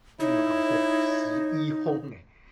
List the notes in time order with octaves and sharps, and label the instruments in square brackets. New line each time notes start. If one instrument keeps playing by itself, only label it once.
[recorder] D#4 [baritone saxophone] E4 [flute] C#5